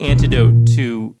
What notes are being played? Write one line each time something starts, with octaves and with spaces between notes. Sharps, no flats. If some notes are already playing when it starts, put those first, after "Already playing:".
B2
E3
A#2